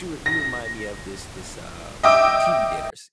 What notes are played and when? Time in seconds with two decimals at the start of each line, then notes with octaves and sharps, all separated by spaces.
0.26 A#6
2.03 D#5 E5 G5 D6 E6